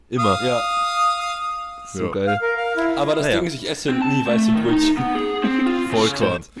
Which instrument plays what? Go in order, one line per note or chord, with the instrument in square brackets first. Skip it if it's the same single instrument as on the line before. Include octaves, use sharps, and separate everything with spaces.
[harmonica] F5 D#6
[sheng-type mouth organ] F5
A#4
F5
E4
[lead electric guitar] C4
A5
A3
D#3
D#4
B3
G#4
C4
F4
C#3
C5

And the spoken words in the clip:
Immer. Ja. Das ist so Ja. geil. Aber das Naja. Ding ist, ich esse nie weiße Brötchen. Vollkorn.